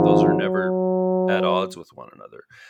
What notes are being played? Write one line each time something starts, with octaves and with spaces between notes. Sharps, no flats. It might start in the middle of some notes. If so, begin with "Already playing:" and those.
Already playing: G#1 G#2 F3
F#3